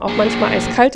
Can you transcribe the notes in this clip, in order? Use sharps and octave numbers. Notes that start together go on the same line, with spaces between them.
A#2 G#4